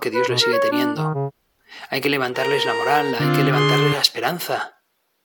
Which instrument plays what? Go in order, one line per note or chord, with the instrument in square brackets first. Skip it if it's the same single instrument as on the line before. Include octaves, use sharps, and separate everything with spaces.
[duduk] B4
B2
A#4
C#5
D4
D#3
C#3
[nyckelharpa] A#4 A#5
[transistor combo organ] D3 [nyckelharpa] C4 F4
[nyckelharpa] G#4 C6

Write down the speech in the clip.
que Dios les sigue teniendo. Hay que levantarles la moral, hay que levantarles la esperanza.